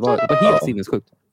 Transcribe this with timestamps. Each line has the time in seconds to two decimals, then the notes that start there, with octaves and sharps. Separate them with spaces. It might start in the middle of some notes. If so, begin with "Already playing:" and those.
0.07 G#4
0.18 E5
0.29 D#5